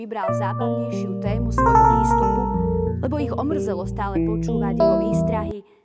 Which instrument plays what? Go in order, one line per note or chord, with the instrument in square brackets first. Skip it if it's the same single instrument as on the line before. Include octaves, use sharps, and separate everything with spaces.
[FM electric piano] E5
A#2 D5
A#3
G3
A#1
C3 C5
A#4
A4
A#4
A#3
A#4
G3 A4
F2
A#2
A#3
G3
A#1
E3
A#3
G3 E4
E2